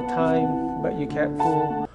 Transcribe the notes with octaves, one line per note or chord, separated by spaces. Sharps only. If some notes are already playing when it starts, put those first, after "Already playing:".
Already playing: B3 F#5 A5
C3
E3
A3
D3
D3 F#5 A5
A3